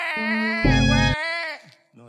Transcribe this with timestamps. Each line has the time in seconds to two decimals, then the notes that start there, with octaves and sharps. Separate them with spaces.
0.17 A3
0.64 G1 C3 B3 C4 G#5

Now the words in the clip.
No,